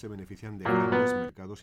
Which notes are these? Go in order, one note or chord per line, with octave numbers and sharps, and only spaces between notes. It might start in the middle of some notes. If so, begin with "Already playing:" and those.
A#2 F#3 A#3
B3